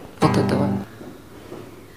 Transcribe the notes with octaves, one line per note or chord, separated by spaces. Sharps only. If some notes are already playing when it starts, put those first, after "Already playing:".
G2 B2